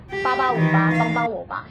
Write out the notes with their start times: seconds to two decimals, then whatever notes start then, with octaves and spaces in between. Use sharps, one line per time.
0.11 G4
0.52 D#3 E3
0.93 F5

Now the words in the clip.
《八八五八帮帮我吧》。